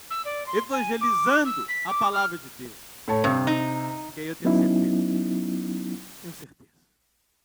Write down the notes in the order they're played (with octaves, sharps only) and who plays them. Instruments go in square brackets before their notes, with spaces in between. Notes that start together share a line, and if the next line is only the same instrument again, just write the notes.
[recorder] E6
D5
C6
G#5
D6
E6
B6
D6
F6
[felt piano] A2 C#5 A5
[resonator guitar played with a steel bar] G2 [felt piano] C3 C4
[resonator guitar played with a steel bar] D#4
[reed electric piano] F#3 B3 C#4 D#4 E4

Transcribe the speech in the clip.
evangelizando a palavra de Deus. Porque aí eu tenho certeza, meu irmão. Tenho certeza.